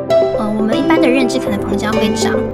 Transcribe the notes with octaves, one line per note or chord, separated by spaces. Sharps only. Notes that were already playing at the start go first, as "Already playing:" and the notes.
E5
E4
A3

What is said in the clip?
呃，我们一般的认知可能房价会涨，